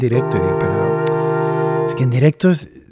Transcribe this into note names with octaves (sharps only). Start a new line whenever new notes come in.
C3 D#3 D4 F4 G4 A#4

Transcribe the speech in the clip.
directo? Y digo, pero es que en directo es,